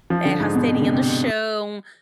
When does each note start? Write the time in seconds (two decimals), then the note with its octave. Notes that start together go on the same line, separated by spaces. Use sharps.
0.10 F3
0.25 D3
0.40 G#2
0.55 B2
0.70 C3
0.81 D3
0.93 C3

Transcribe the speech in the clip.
é, rasteirinha no chão,